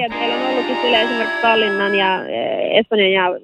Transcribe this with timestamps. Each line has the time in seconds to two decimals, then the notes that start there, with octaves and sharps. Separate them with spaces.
0.12 G#3 D4 D#4 F4 G4 A#5
0.94 E4 G#6